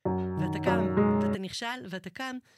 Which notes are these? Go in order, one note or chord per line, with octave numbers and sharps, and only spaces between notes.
F#2
D#3
F#2
G#3